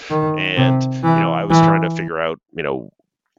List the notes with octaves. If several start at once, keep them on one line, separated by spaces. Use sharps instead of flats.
D#3
C3
E3
E3